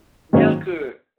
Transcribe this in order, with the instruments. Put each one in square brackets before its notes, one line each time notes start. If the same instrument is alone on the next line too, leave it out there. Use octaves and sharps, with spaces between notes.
[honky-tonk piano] G#2 D#3 F#3 A#3 C#4